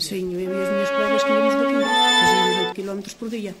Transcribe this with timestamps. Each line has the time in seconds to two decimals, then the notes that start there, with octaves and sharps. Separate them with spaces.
0.48 C#4
1.84 B3 A4 A6